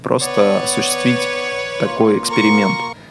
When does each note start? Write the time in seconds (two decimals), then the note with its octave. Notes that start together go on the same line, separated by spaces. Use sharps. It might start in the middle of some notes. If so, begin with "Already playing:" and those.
0.20 B3 B4 C#5 D5
1.84 A#3 F4
2.29 A#4 C#6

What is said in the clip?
просто осуществить такой эксперимент.